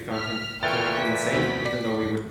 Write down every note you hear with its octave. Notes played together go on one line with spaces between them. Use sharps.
F6 B6
A#2 E3 A3 G5 C#6 F6 A6
B6
D2 B2 C4
D5